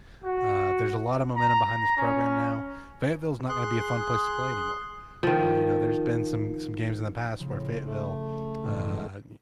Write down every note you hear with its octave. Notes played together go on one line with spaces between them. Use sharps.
F#4
A#5
C#4
G#4 C6 F#6
D#3 F3
A2 C#3 F3
A3
A1 G2
G#3 D#4 F4